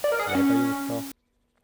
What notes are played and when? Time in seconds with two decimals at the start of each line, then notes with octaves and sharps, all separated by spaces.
0.04 D5
0.12 A#4
0.19 G#4
0.27 F#5
0.35 C#4